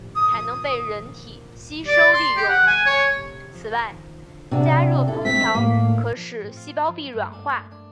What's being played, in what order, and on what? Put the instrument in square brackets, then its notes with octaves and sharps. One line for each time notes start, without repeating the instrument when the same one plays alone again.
[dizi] D#6
[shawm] D5
C6
G4
F#5
G#5
C#5
[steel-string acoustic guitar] C3 D4 F#4
E4 A4
[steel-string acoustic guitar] A3 C4 [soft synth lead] B6
[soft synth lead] A2 [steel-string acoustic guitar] A#3